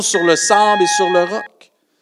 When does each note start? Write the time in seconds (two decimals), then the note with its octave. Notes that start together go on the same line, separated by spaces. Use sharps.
0.14 G#6 A#6
0.50 G#5